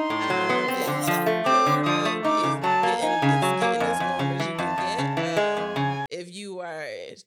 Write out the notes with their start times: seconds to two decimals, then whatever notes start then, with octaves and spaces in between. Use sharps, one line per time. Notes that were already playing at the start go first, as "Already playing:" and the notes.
Already playing: D#4 C6
0.10 A2
0.30 F#3
0.49 B3
0.68 C4
0.87 D3
1.07 F3
1.26 A3
1.46 C4 D6
1.66 D3
1.85 F3 D#6
2.05 A3
2.24 D#4 D6
2.44 C#3
2.64 F#3 A5
2.83 A#3
3.02 D#4 G#5
3.22 C#3
3.42 F#3
3.62 A#3
3.80 F2 G#5
4.00 F2
4.19 C#3
4.40 E3
4.59 F2 A5
4.78 F2
4.98 C#3
5.17 E3
5.37 G#3 G#5
5.57 F2
5.76 C#3